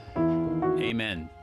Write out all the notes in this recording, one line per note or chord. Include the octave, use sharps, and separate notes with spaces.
E2 E4
D#3
F#4